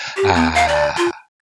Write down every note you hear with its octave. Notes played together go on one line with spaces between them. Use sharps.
G4
B3
F5
D5
F4